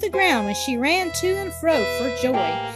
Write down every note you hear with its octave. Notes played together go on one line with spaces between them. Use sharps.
C5 G#5
E5
B4 E5
A#3 G4 G5 G#5